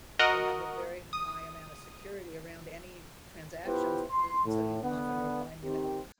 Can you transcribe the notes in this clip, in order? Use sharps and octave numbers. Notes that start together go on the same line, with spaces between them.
F#4 A#4 D#5 F#5
D#6
B3 E4 F4 G4 B4 C5
C6
A2
D3 B3
D#3 C4 G4